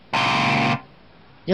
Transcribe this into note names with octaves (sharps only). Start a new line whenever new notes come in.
C#2 A#2